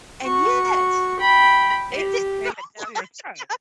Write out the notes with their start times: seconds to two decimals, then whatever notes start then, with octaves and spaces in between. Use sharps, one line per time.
0.24 F#4 C#6
1.20 G5 B5
1.93 G4